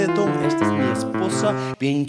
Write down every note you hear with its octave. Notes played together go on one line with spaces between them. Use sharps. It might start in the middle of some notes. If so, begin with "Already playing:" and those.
Already playing: E3
F4
D3
E4
G#2
C4
A2
A2
C3
C3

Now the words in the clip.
de todo, esta es mi esposa, bien